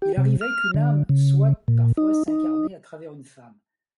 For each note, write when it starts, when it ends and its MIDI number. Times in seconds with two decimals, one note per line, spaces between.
0.02 0.12 67
0.17 0.37 48
0.41 0.71 89
0.74 1.03 50
1.09 1.53 49
1.68 1.92 46
1.97 2.23 63
2.28 2.67 63